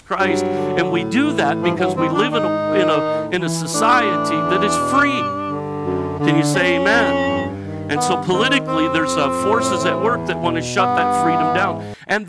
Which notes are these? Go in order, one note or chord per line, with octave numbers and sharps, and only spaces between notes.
G2 F#3
D3
A2
E3
G2 F3
F#3
D#3 C4
D4
G#2 D#4
D#3
A2
E3
A2 D4
E3
E2
B2
G2
D3
F#2
D3
F2 C#4
F2
G2
D#3
G2 B3
D#3 C4
F2 C4
F2
A2
E3
E2
B2
G2 B3
E3
G#2